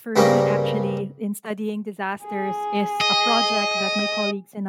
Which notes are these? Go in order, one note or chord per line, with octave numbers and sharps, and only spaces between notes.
G2 C#3 G3 A#3 C4 C#6
G#4
D#5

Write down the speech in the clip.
for me actually in studying disasters is a project that my colleagues and